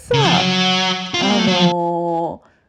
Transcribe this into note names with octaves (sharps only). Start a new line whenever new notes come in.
C#3
F3
F#3
F4
C4
A#3
A3
F#3
F3